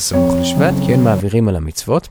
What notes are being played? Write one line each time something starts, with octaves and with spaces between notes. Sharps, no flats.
F2 C#5
F#1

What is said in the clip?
סמוך לשבט, כי אין מעבירים על המצוות.